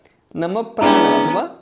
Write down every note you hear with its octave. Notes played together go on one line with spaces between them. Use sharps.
G#3 B3 C#4 D4 E4 A#5